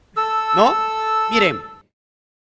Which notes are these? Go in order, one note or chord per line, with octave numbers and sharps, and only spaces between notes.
A4 E6